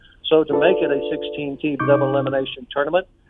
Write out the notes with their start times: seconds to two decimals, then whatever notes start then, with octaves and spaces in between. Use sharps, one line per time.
0.51 D4 F4 A4 B4 D5
1.80 C3 D#4 C#6 D6 G6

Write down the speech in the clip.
So, to make it a 16 team double elimination tournament,